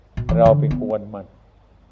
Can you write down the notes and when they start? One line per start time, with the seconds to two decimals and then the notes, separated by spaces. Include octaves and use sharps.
0.17 B2
0.29 E3
0.46 D3
0.71 B3